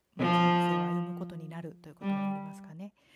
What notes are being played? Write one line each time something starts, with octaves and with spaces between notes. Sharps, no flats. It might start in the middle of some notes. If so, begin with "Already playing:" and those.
F3
G3